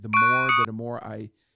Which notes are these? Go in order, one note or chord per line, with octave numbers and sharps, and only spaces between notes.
C#6 F#6 D7
D#6 C#7